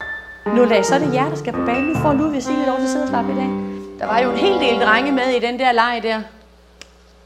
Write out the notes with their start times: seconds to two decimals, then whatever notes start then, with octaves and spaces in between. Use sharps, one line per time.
0.01 A6
0.46 G#3
0.71 A#4
0.88 F3
1.02 D3
1.53 F2
1.74 E7
1.95 D2
2.45 C4
3.09 G2
4.05 E2 G3 B3 C#4 F5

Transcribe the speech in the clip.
Nu lad, så er det jer, der skal på banen. Nu får Ludvig sige lidt lov til at sidde og slappe i dag. Der var jo en hel del drenge med i den der leg der,